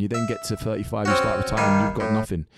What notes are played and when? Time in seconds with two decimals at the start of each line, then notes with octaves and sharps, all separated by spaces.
0.14 E5
1.05 C4 C#4 F#4
1.57 G2 D#3 G3 G#5
2.00 A2